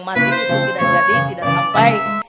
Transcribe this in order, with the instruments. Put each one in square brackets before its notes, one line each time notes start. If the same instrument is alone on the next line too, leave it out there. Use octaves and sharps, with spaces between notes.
[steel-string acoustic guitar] C#3 F3 A#3 C#4 E4 [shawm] B4
[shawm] C5
[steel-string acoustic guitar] F2 C#3 F3 A3 C4
[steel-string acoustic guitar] F2 C#3 F3 A3 C4 [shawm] C#5
[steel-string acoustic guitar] F#2 C#3 E3
[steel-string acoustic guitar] F#2 C#3 E3 [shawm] D5
[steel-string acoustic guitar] C#3 E3 G#3 [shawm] E5
[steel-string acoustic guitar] G#3